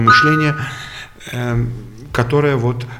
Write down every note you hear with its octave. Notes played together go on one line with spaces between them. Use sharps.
D#6 F#6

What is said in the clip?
мышление, эм, которая вот